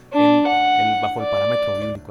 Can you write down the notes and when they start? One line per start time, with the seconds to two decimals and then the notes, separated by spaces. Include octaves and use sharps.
0.13 D4
0.47 F#5
1.20 D5